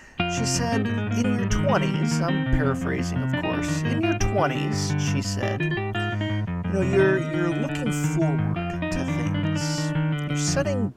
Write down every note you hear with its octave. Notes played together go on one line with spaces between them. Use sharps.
F2 F4
C3
F2
G#2 C4
G#2 A#3
G#3
G#2 A#3
G#2 G#3
G#2 G3
G#3
D#3
G#3
D#3 G3
D#3
A#3
D#3
D#3 C4
C3
F2
F2
F2
C3
F2 D4
D#4
F2 D4
D#3
G#2 A#3
G#2 F4
G#2 G4
D3
D3
G2
D3
G2
G2
G#2 G4
D#3 F4
F4
G#2 G4
G#2 F4
G#2
D#4
G#2
F2
F2
C3
F4
D#3 D#4
D#3
D#3
D3
D3
D3
D#3
D#3
G#2
F2 F4
F2
D#4
F2
C4
D#3 D4
G2
D4
D#3 D#4
D4
D#3
D#3
D#3
D3
D3
F2
G2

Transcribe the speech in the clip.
she said, "In your 20s, I'm paraphrasing, of course. In your 20s, she said, you know, you're you're looking forward to things. You're setting